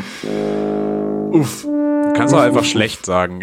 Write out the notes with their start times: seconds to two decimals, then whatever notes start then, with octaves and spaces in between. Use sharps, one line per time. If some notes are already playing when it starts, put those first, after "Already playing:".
0.24 G#1
1.65 D4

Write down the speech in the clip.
Uff. Du kannst auch Uff, einfach uff, schlecht sagen.